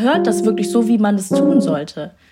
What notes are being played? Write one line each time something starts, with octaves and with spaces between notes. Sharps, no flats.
G3 F4
F3 G3 C4 C#4 C#5